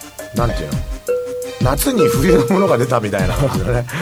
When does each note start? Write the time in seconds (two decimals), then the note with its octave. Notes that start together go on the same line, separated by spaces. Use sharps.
0.19 D#5
0.49 D#5
1.08 B4
1.99 A#4
2.28 A#4
2.59 G#4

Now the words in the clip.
なんていうの？夏に冬のものが出たみたいな 感じのね。